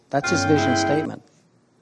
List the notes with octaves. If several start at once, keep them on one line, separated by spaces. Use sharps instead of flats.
G1 C#4 F4 G5
G#3 E4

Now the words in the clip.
That's his vision statement.